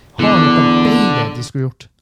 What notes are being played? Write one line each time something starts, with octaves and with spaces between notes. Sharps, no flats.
E2 D3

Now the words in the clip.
har noe bedre de skulle gjort.